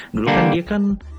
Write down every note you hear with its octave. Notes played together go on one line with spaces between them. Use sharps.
D3 G3 A#3 D4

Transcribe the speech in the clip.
Dulu kan dia kan